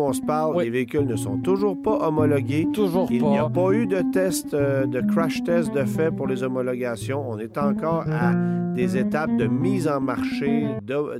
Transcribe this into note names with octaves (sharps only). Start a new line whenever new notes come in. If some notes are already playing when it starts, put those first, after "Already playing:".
C4
B3
A#2 C#4
C#4
C4
C4
C#4
D4
A2 C4
C#4
D4
D4
C#4
B3
A#3
G#3
B2 A3
C#4
D4
C#4
C4
C#4
D4
C#4
B2 D4
D4
G#3
C4
B3
A#3
A3
B2 G#3
G3
G3
G3
A2
G#3
A3
E3
D#3
A#2 F3
F#3
G#3
A3
A#3
B2 B3
C4
D4
C#4
C4
B3
A#3
B2 A3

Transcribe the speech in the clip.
on se parle, Oui. les véhicules ne sont toujours pas homologués. toujours Il n'y a pas. pas eu de test, euh, de crash test de fait pour les homologations. On est encore à des étapes de mise en marché, de-